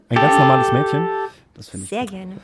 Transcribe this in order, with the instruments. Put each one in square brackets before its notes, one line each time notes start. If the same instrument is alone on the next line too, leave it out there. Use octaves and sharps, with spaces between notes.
[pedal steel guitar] G4 A4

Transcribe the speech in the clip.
Ein ganz Gerne. normales Mädchen? Das finde ich. Sehr gerne.